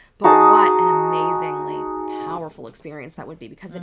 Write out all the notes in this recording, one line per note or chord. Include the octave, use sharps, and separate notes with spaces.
D#4 F#4 G#4 A5